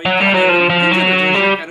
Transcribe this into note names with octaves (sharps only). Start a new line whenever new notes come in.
F#3
G3
F#3
F3
F3
F#3
G3